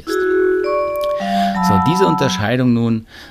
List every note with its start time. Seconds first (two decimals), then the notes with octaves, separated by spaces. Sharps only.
0.07 E4 F#4 G#4
0.64 D5 C#6
1.20 G3 F5
1.55 F#3 A5 B5 E6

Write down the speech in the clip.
ist. So, diese Unterscheidung nun